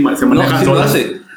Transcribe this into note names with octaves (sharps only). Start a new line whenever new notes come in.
C#4
C3
C#4
C#3
G#3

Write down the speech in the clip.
No, maneja sí lo hace.